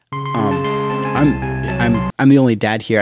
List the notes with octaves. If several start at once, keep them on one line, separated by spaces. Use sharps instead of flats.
C#3 C6
C6
C#3
A5
G#3 C6
C4 A5
G#5
C2 A5
C3 G#5
F#3 A5
C6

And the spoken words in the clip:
um I'm I'm I'm the only dad here.